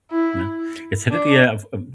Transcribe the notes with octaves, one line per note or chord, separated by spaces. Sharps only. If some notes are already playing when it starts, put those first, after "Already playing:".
E4
D4